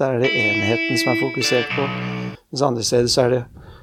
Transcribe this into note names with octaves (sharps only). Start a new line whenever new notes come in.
E4
A4 D5
B1